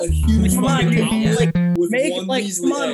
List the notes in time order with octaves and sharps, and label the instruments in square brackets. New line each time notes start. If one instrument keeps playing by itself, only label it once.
[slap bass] D#2
D#2
F#3
B3
E3
E3
A3
A3
E3
E3
F3